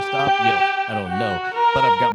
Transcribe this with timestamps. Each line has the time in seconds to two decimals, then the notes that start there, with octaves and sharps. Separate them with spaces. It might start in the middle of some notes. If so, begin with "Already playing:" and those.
Already playing: G4
1.08 F#4
1.54 A#4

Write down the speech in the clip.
stop? Yo, I don't know, but I've got